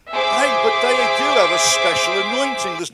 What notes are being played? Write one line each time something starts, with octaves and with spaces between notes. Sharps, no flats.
G#4 C5 E5 D6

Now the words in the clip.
Hey, but they do have a special anointing, there's